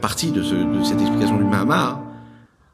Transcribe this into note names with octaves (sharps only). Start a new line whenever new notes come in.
A#2 D4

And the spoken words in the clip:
partie de, ce, de cette explication du Mahamar,